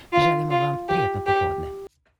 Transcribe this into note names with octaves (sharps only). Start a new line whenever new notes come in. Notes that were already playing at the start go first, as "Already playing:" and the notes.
F4
F4
G4
G4